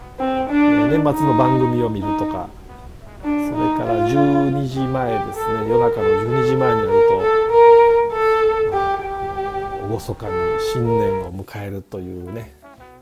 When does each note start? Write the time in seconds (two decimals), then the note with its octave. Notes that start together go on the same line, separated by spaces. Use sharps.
0.19 C4
0.50 D4
1.11 D#4
2.03 D#4
3.24 D4
3.55 D#4
3.85 F4
4.77 G4
5.07 G4
5.37 A4
5.68 A#4
5.98 A4
6.28 A4
6.59 A4
6.89 A#4
7.21 A4
7.51 A#4
8.12 A4
8.73 G4
9.03 G4
10.26 A4
10.86 A#4